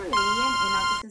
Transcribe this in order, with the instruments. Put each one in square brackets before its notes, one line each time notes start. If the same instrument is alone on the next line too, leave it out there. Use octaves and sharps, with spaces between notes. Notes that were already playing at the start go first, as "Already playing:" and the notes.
[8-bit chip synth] C6 F6